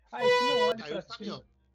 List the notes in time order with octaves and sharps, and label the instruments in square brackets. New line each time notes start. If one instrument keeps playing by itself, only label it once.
[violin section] B4